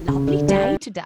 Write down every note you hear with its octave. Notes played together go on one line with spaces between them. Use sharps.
C#3
D3
G3